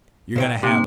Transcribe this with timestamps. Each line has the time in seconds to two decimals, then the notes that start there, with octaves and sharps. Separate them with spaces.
0.36 A#2 C5 G5
0.63 C3 A#3 D#4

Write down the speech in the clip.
you're gonna have